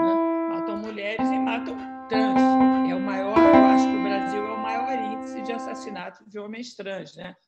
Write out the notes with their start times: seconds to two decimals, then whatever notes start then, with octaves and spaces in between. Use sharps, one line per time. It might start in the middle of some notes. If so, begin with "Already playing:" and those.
Already playing: E4
1.19 C4
2.13 C4
2.36 C4
2.60 C4
3.36 E4
3.45 D4
3.53 C4